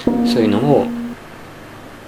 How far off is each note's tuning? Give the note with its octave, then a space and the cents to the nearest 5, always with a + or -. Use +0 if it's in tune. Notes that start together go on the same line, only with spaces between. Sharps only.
A#3 +25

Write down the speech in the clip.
そういうのを